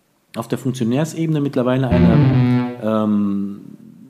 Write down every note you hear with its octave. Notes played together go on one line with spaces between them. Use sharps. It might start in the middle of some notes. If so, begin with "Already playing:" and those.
F2
F3
D3
C3
B2